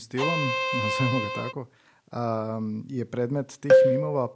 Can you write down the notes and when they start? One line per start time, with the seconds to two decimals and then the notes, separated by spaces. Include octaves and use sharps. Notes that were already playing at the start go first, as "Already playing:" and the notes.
0.17 C5
3.70 C5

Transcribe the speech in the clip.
stilom, nazovimo ga tako, je predmet tih mimova,